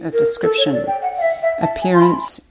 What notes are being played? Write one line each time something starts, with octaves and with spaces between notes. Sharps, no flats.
A#4
A4
C#5
D5
G5
F#5
F5
E5
E5
A5
G#5
C6
B5